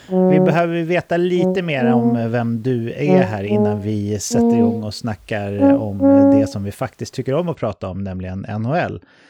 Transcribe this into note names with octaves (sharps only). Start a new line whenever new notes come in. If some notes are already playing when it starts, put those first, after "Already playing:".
F#3
F#3
A#3
F#3
G#3
A#3
C#4
C#4